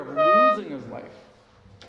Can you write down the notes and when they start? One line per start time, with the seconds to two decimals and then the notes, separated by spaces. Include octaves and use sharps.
0.17 D#5